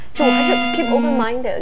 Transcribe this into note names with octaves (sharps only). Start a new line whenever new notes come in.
B3 F5
A#3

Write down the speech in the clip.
就我还是 keep open minded。